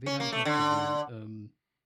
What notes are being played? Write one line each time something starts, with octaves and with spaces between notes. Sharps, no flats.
C#4
A#3
A3
D3